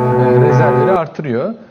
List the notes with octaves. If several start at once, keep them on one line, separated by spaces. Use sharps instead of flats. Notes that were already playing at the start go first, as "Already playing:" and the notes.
Already playing: B2 A3
B2
B2
B2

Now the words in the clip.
E, rezervleri artırıyor.